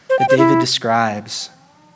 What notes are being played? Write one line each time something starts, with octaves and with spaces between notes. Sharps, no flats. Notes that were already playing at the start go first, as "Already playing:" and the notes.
C5
G5
C5
E4